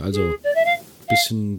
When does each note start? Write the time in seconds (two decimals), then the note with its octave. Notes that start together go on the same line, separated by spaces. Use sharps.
0.12 G#4
0.43 D5
0.54 E5
0.65 F5
1.08 F5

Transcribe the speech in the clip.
Also bisschen,